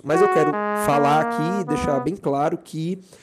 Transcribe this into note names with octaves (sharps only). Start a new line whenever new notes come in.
F#4
G#3
A#3
B3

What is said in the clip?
Mas eu quero falar aqui e deixar bem claro que